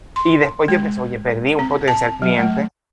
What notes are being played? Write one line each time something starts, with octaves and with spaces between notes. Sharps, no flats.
C6
G#3
C4
A5
F#3
A3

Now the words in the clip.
y después yo pensé, oye, perdí un potencial cliente